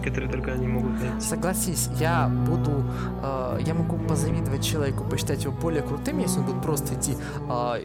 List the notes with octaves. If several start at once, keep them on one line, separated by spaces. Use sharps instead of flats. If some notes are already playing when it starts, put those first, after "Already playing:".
Already playing: B1 B2 G3
A3
B1 B2
B3
F#3
A1 G2 E3
E3
E3
E3
C2 B2 B3
F#3
D3